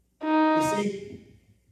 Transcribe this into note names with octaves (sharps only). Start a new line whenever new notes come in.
D#4